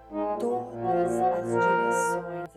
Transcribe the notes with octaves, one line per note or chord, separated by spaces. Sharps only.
G#3 D#4
A#2
A#2 F#4
A#2
F3 F#4
F4
A#2 F#4
F3 F#4
A#2
F3 A#4
A#2
F3
F3
F3